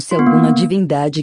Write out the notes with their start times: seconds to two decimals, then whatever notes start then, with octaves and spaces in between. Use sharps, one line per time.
0.11 F4
0.19 B3
0.27 A#3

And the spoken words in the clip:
se alguma divindade